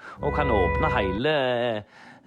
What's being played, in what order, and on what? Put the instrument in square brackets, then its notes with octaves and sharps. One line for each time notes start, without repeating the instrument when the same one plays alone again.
[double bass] F#1 C#2 [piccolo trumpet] B4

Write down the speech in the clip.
og kan åpne hele uh,